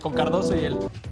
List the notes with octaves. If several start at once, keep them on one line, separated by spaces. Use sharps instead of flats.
F#2 E3 B3
F#2 E3 B3
B2 G3 D4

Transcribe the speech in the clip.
con Cardoso y él?